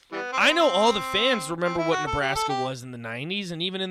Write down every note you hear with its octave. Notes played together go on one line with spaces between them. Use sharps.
E3 G3 B3
C4
D4
C4
C4
E4
F#4
A4
G4
A4
G4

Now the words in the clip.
I know all the fans remember what Nebraska was in the 90s, and even in